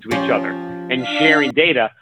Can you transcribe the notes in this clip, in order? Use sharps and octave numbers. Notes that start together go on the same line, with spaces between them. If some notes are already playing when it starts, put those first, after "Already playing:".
F3 C#4 G4
D4 F5 B6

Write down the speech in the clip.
to each other and sharing data.